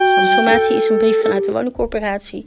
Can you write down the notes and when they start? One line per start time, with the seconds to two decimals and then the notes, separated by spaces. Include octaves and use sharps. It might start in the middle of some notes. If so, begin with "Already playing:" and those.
Already playing: F#4 G5
0.49 A4
1.24 A4
1.33 G4